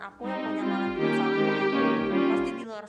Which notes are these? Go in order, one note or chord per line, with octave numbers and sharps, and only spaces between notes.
G3 C4 D#4
G3 C4 F4
D#3 A#3 C#4 G4
D#3 G#3 C4
D#3 A#3 C#4
G3 C#4 F4